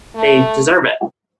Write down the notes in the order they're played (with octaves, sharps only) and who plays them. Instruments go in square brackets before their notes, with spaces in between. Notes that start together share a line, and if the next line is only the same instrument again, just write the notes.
[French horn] A3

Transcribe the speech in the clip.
they deserve it.